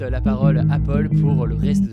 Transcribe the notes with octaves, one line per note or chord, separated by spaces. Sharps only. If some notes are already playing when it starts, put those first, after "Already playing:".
Already playing: G#2
A#1
G#3
D#3
G#2
A#1
G#3
D#3
G#2
A#1
G3